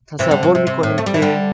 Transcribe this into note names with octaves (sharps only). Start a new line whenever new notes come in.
C3 E3
D3 G3
C3
C3
C3
A2
A3
G3
E3
D3 G3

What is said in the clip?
تصور می‌کنیم که